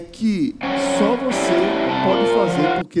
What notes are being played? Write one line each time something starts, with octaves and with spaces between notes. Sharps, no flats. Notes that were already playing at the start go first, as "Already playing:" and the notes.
F3 F#3 C4 C#4 C#5
G3 A3 B3 C#4 D4 E4
C3 A5
F4 A#4
F3 F#3
F4 F#4